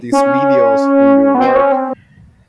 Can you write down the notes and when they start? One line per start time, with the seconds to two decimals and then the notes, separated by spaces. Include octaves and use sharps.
0.12 C#4
1.35 B3
1.40 C4
1.55 C#4
1.72 C4